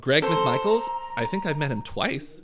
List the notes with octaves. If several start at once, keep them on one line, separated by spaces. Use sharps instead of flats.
A4 C5 A#5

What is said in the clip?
Greg McMichaels. I think I've met him twice,